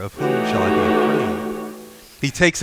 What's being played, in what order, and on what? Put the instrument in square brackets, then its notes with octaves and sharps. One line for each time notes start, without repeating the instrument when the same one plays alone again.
[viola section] E3 A3 D#4 F#4 G4 C#5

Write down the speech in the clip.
Of whom shall I be afraid? He takes